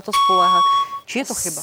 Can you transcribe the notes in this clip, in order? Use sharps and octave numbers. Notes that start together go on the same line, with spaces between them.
C#6